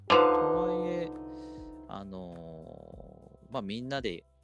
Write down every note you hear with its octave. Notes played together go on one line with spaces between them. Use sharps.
D3 F3 D#4 B4 F5